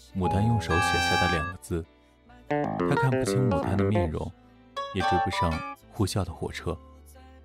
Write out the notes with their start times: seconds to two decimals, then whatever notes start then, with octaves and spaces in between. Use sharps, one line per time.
0.24 E2 G#5
0.70 F2 G5 D6 G#6
2.51 D3
2.64 G#1
2.80 F2
2.97 A#4
3.12 C3
3.27 G2
3.51 C#4
3.63 A#1
3.79 G2
3.95 F3
4.77 C#5
5.00 A4 C#5 D5 G5
5.32 D5 B5
5.51 C#4 C#6 D6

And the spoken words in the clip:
牡丹用手写下的两个字。他看不清牡丹的面容，也追不上呼啸的火车。